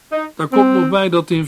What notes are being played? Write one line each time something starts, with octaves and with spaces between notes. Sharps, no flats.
D#4
C4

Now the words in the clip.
Daar komt nog bij dat in